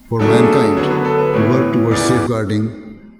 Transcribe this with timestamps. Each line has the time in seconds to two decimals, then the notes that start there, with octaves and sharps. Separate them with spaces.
0.19 C#3 F#3 A3 D4 A4
0.31 G#4
0.43 A4
0.77 D3 F#3 B3 C#5
0.90 B4
1.05 A4
1.18 B4
1.34 A2 E3 B3 E4 C#5
1.91 E2 C#3 E3 D5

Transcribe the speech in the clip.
for mankind to work towards safeguarding